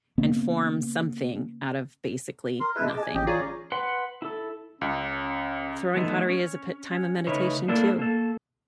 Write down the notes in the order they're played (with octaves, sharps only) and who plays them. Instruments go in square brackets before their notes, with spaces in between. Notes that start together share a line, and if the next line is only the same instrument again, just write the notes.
[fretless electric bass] C#3 A#3 B3 C#4
[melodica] A#4 C6
[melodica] E4 B4 [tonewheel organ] G#4 D#5 A5
[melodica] D6
G#5
[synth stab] A1 [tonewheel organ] E3 C#4 [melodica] G4 D#5 G5
[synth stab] F4 G#4 [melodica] C#5 D5 A#5
[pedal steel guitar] B4 F#5 C6
E4 A4
[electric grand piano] C#2 [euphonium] C#4
[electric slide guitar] E3 F3 A3 B3 D#4
C#4
C#4
C#3 A3 D#4 E4 B4 C#5
A#3 D4 E4 A4 A#4
A#3 A4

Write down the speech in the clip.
and form something out of basically nothing throwing pottery is a time of meditation too.